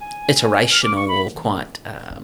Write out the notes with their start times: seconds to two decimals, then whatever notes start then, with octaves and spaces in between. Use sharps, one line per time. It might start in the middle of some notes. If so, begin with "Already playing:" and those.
Already playing: G#5
0.71 F6
0.83 D6
0.96 C#6
1.08 B5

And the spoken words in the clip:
iterational or quite